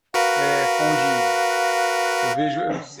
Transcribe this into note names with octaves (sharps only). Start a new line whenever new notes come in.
F#4 A#4 B4 F5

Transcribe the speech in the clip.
é, com o dinheiro. Eu vejo, eu